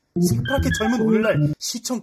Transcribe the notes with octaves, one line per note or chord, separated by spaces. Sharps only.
F3
A#2
G6
E2
G#6
G5
A3
F6
D3